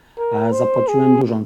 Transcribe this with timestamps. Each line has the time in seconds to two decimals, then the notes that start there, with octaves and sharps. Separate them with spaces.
0.18 A#4
0.52 C5
0.88 G#4